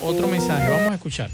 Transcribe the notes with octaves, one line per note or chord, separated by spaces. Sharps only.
F3
B3
A#4
F#3
F5
G#3 D#5